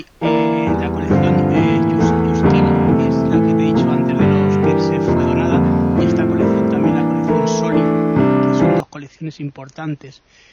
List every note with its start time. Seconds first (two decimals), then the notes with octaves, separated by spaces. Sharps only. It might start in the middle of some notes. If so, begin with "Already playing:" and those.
0.21 E3 A#3 E4 A#4 D5
0.67 E2 E3 G3
1.10 G2 D3 F3 C4 F4
1.54 A2 E3 A#3 E4
1.98 E2 E3 A3
2.43 F2 D3 G3 A#3
2.87 C3 E3 A3
3.30 A2 E3 A3
3.74 C3 F3 A#3
4.19 G2 D3 G3
4.63 E3 G3 D4 G4 A#4
5.07 F2 C3 F3 A#3
5.51 F2 D3 G3 A#3
5.96 A2 F3 C4
6.39 A2 G3 C4 E4 A#4
6.83 E3 A#3 D4
7.28 E3 A3 E4 A#4
7.72 E3 A3 D4
8.16 C3 G3 D4
8.60 E3 G3 D4 F4 C5